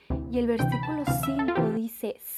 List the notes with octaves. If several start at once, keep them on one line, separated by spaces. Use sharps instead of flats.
D2 C3 E3
D2 C3 E3 G5
B5
A5
D2 C3 E3 F5
E5
A4
F4
C3 E3 G4